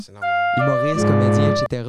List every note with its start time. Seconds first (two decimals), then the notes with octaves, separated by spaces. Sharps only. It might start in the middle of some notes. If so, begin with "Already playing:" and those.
0.22 F5
0.60 D5
0.96 G#2 F3 G#3 D5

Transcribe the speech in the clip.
c'est normal. Humoristes, comédiens, etc.